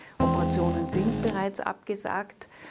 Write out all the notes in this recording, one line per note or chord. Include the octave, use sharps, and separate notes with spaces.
E2 E3 G#3 C4
A#1 D#3 G#3